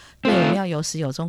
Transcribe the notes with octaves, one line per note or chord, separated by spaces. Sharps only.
A3 C4 F4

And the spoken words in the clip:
对，我们要有始有终。